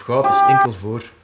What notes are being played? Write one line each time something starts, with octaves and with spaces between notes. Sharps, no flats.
G4